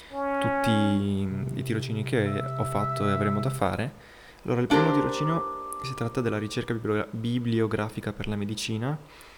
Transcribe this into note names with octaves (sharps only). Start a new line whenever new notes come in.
C#4
C3
E5
A#3 D4 G4 A#4 C5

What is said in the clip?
tutti i tirocini che ho fatto e avremo da fare. Allora, il primo tirocino si tratta della ricerca bibliografica per la medicina